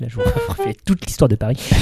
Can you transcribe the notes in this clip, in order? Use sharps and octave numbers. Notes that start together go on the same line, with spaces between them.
B4
A#4
G4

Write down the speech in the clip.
Là, je vous refais toute l'histoire de Paris.